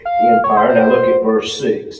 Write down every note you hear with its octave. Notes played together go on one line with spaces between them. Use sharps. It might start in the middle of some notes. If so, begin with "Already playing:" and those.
F5
C#5
C5
C5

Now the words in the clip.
Empire. Now look at verse 6.